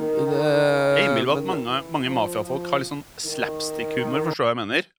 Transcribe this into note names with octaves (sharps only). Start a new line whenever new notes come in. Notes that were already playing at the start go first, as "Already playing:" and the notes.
Already playing: D#3
D#3
E3
F3
F3
D#3